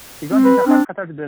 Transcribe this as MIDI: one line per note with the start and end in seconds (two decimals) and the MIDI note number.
0.31 0.53 60
0.45 0.66 71
0.66 0.79 60
0.66 0.83 62